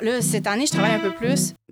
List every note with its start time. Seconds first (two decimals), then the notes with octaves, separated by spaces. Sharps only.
0.20 D#3 F#3 B3
0.72 D#3 F#3 B3 E4
1.24 D#3 F#3 B3